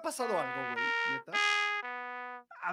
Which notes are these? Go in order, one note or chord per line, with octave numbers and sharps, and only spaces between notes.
B3
A#4
G#4
B3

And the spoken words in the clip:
pasado algo, güey? ¿Neta? A